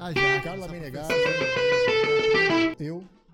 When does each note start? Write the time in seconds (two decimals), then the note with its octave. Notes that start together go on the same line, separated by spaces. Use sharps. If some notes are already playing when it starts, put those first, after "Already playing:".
0.17 G4
1.10 B4
1.26 C5
1.42 C5
1.57 B4
1.72 B4
1.88 A4
2.04 A4
2.19 A4
2.35 G4
2.50 E4